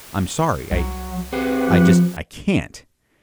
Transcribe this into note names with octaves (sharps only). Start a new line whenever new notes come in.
C2 F#3
C4 G4 G#4 B4 C5 F#5
F3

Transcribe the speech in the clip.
I'm sorry, I, I just I can't.